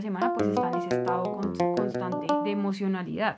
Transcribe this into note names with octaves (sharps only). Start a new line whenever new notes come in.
F4
G#2
B3
F4
B2
B3
G#3
F2
F3
B2
B2
D4
D4